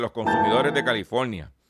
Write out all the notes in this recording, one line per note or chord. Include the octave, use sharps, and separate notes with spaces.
E3 A#3 A5 G6 A6